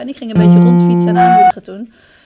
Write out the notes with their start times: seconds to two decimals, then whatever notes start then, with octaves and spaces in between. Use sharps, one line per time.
0.35 F3
1.17 F#5